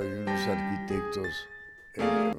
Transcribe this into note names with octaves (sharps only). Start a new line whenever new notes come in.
C5
G3 G5 A5 A#6
G#4
A6
A3 A#3 G#4 D5 F5